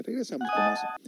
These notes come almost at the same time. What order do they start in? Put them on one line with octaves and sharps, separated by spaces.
F#5 G#5 D#6 D#5 A5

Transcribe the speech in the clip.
Regresamos con más